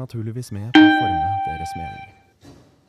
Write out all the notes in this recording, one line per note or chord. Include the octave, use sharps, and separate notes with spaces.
D#4 G5